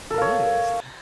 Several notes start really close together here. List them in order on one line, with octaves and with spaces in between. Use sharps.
A4 A#4 F5 C#5